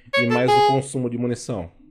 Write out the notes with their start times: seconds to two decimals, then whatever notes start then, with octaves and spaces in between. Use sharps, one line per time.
0.14 C#5
0.31 A4
0.48 G#4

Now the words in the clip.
e mais o consumo de munição.